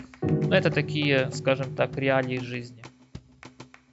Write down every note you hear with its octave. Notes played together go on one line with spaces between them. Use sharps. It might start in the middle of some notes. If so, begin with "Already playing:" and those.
E2 G#2 D3 D#3 F#4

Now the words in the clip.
Но это такие, скажем так, реалии жизни.